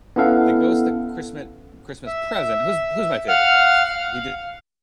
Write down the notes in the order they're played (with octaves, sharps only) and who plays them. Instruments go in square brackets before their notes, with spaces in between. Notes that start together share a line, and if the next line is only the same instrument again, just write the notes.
[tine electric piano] B3 C#4 E4 A4 F5 F#5
[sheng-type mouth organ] E5
F5 F#5 F6
F5